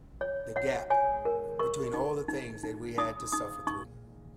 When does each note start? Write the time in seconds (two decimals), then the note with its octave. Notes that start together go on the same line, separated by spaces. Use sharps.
0.21 C#5
0.56 C#5 F#5
0.90 C#5 G#5
1.25 A#4
1.59 A#4 C#6
1.94 D#4
2.28 D#4
2.63 D#4
2.98 D#4 D#6
3.32 D#4 D#6
3.67 D#4 C#6